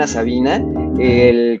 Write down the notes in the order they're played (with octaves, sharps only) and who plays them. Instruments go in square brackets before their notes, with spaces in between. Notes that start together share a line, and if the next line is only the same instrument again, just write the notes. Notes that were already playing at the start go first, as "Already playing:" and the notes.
Already playing: [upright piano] C#3 A3
D#2
D#2
C#3
D#2
D#2
C2
A#2